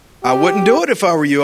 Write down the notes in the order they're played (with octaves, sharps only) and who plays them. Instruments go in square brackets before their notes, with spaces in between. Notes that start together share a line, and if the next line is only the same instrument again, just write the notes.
[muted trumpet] G4